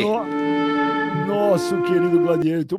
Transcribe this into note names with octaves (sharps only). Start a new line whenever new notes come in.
D4 A4
F4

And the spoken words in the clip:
no- Nosso querido Gladiator.